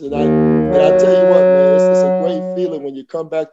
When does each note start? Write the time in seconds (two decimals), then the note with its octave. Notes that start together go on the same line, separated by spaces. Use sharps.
0.07 D#2
0.67 F#3